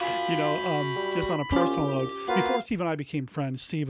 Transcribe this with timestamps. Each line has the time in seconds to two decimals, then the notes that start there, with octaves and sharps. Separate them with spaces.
0.01 F4 F#4 G#5 B5
0.96 G3
1.52 C2 C#4 F4 G4
2.28 A#3 F4 F#4 B4 F5